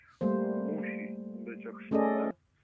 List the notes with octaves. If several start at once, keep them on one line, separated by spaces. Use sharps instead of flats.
G3 A3 A#3 C5
A3 C#4 G#4 A4 D5 D#5